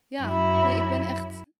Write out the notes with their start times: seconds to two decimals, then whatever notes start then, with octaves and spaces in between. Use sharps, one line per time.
0.21 F#2 E4